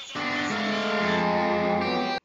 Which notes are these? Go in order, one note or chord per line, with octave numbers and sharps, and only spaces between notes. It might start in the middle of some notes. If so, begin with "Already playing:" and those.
B3 D4
G#3 A3 F5
F2
F#3 B3 G4